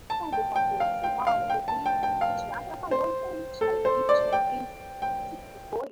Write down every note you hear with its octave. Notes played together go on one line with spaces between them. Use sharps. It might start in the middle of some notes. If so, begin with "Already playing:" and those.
A5
G5
G5
F5
G5
F5
G5
A5
G5
G5
F5
C5
A4
C5
D5
G5
G5